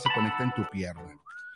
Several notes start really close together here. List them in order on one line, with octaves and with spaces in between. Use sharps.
B5 A5 F#5 E6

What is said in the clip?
se conecta en tu pierna.